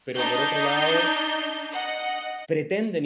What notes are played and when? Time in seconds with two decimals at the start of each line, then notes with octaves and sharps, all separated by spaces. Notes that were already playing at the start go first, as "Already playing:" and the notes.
0.15 D4 D#4 G6
1.71 D#5 F#5